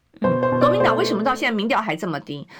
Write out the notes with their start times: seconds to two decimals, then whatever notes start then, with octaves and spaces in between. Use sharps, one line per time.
0.24 B2 C5
0.43 C5
0.52 B2
0.61 D5
0.80 A3 C5